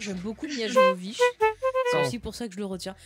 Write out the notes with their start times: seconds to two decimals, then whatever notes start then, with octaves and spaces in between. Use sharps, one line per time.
0.75 C5
1.19 B4
1.41 A4
1.62 C5
1.74 C5
1.84 B4